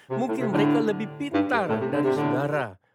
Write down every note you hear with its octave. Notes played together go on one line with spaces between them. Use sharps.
C3
A2
C3
A2 D3
G2
G2
A2
C3
D3
C3
A2 D3